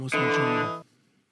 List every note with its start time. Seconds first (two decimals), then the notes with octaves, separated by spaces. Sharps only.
0.14 D3 E3 A4 D#5